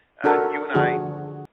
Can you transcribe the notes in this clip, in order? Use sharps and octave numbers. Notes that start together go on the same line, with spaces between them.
D4 F#4 A4 A#4
D3 F3 D4 F#4 G#4